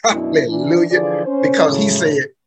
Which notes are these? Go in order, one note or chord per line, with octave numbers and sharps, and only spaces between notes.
F#2 B2 B3 D4 E4
E3 D4
D3 E3 F3 F4 G#4 D5
C#4 C5
F#2 A2 C#3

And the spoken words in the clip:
Hallelujah. Because he said,